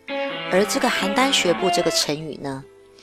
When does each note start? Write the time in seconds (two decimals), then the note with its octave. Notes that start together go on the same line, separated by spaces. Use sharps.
0.10 C#4
0.31 E3
0.56 G2
0.83 E4
1.01 C#4
1.19 G2
1.43 A2
1.59 F4
1.79 E5